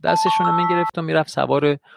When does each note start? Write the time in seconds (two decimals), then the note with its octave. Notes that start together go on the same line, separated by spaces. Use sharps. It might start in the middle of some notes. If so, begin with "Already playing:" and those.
0.08 A5
0.27 C#6
0.45 E6
0.63 B6